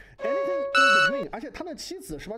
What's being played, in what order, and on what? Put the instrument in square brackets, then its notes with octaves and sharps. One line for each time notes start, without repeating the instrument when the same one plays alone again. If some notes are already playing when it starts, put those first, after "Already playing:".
[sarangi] C#5
[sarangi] C#5 [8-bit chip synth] E6 [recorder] F#6